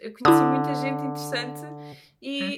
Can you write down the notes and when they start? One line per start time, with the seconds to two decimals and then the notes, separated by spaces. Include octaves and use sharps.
0.25 D3 E4 D#6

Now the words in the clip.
Eu conheci muita gente interessante e, Uhum.